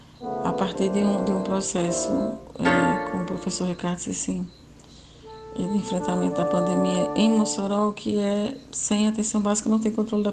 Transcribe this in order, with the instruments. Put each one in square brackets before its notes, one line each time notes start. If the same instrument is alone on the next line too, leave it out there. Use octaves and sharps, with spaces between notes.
[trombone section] C#3 F3 A3 B3
A1 C3 G3 A#3 D4 C5
D#2 D4 E4 F4 C5
[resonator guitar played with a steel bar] F3 A#3 D4 F4 A4 C#5
[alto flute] A4
[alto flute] D4 [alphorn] A4
[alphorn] D3 [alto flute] D5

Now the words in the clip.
a partir de um, de um processo é, com o professor Ricardo Cecim, de enfrentamento da pandemia em Mossoró, que é sem atenção básica, não tem controle da